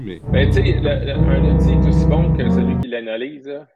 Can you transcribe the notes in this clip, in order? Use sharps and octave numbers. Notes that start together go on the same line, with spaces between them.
F#1 B1 F#2 D3
F#1 C2 D#3 E3
E2 C3 F#3 A#3